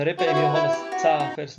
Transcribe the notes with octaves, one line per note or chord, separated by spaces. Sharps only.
F#4 C5
E4
F#4
B4
E4
G4
F#4
D#4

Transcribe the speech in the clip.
er eben im Johannes 10, Vers